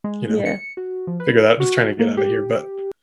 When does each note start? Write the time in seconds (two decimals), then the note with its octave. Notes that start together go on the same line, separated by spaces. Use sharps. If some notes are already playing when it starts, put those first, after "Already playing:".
0.04 G#3
0.45 C#7
0.77 F#4
1.07 F3
1.20 B4
1.60 F#4
1.99 A#3
2.17 G4